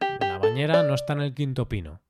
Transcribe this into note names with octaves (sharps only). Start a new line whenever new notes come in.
G4
G4
A4
D5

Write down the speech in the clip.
la bañera no está en el quinto pino.